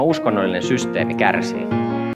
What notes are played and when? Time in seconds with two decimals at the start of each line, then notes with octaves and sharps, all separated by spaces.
0.10 D#4
0.28 A#3
0.45 A#3
0.63 F3
0.81 A#3
0.99 A#2
1.18 F#3
1.36 A#3
1.54 G#3
1.71 A#2
1.90 C#4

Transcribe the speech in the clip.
uskonnollinen systeemi kärsii.